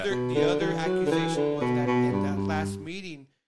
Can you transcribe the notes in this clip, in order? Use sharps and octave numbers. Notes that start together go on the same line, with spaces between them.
B2
D3
E3
F#3
D3
E3
D3
B2
B2
G2
G2